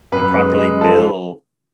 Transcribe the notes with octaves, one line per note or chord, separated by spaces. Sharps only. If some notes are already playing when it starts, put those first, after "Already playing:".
F#2 B4
G#3
G#3
F3 A4